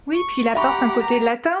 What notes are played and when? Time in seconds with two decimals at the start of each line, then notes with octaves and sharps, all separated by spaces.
0.14 C#6
0.55 G4 E5 F#5 A#5 B5 C#6
1.00 A#5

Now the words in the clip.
Oui, puis il apporte un côté latin.